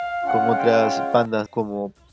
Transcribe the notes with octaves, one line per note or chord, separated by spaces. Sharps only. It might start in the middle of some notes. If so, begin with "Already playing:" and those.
Already playing: F5
G#3 C#4 F4 F#5
G5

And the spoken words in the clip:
con otras bandas como,